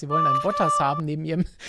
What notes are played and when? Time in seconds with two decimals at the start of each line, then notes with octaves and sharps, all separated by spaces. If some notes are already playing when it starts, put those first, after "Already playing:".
0.10 D5
0.52 D5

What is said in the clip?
Sie wollen einen Bottas haben neben ihrem